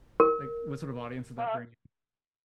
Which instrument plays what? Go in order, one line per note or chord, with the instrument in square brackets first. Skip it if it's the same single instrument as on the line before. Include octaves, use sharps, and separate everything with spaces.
[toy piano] A#4